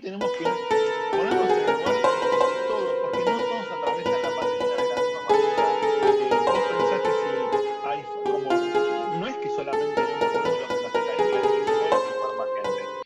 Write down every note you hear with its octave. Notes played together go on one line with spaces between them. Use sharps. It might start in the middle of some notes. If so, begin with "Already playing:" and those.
B4
A#4
A4
G4
F#4
G#4
A#4
B4
C5
B4
B4
C5
B4
A#4
B4
A#4
B4
B4
B4
B4
B4
B4
G#4
A4
A#4
A4
G4
G#4
A#4
C5
B4
B4
A4
G#4
G4
F4
G#4
A4
A#4
A#4
A#4
B4
B4
A#4
G#4
G4
G#4
A4
C5
B4